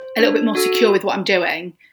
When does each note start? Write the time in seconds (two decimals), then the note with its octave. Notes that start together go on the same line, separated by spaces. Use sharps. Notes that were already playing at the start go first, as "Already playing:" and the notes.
Already playing: C5
0.19 D4
0.55 F#4 A4